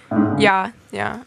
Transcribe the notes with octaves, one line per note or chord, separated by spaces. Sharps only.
A2
G#2
C#3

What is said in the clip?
Ja, ja.